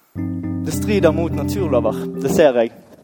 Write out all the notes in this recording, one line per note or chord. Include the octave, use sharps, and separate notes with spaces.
G2 F3 C4 D#4
G2 F3 C4 D#4
F2 C3 G3 D4
F2 C3 G3 D4
F2 C3 G3 D4
F2 C3 G3 D4
F3 C4 G4
F3 C4 G4